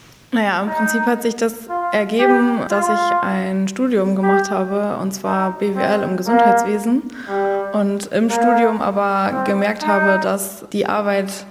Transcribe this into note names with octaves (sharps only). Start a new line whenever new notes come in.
D#4
F4
G4
F4
G4
D#4
C4
A#3
G3
A#3
C4
D#4